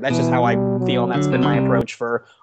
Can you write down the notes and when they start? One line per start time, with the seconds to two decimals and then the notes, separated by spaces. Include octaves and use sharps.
0.10 B2 E3
0.45 G3
0.80 F#3
1.14 D3 F#3
1.32 C3
1.43 D3
1.50 C3 G3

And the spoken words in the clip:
That's just how I feel, and that's been my approach for